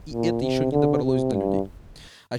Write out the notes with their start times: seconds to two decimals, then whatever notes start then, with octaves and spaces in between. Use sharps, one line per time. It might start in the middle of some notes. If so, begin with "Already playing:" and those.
0.12 A#2
0.42 C3
0.72 D3
1.03 C3
1.33 G2